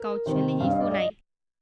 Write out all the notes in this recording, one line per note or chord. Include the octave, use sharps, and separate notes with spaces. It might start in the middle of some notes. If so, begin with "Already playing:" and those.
Already playing: A#4
C3 D#3 C5
G2 F5
D#5
D5
D#5